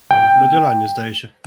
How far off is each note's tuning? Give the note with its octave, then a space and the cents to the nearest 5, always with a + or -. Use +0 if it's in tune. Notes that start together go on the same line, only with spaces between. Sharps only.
G5 +10